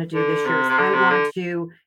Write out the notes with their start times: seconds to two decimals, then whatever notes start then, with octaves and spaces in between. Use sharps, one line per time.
0.14 D3
0.45 C3
0.69 C3
0.78 D3
0.93 C3
1.10 D3